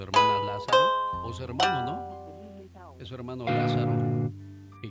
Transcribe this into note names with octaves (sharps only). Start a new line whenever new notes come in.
G#3 B4
G#3 C5
G3 F#5
A#2 D3 F#4 B4 F5